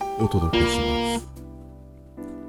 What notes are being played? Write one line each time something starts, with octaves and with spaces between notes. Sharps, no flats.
G#4
A#3 F4 D5